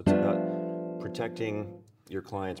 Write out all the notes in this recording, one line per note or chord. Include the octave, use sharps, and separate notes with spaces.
F3 G3 A3 B3 D4 F4